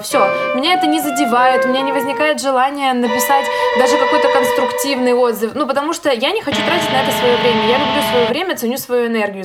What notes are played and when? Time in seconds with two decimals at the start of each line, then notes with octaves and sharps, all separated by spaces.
0.13 C5 D5
0.66 F#5
1.07 F5
1.40 C5
1.82 A#4
3.04 B4 D5 A#5 B5
6.53 G#3 A3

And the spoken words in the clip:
все. Меня это не задевает, у меня не возникает желания написать даже какой-то конструктивный отзыв, ну потому что я не хочу тратить на это свое время, я люблю свое время ценю свою энергию.